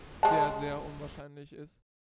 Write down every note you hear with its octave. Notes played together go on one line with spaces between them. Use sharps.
G#3 A5